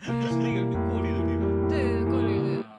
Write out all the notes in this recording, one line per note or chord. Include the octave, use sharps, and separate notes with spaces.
C3 A#3
C3 E3
B2 G3
F2 A2
A#3
E3
G3
A2
A#3
F#2 E3
G2 G3
C#3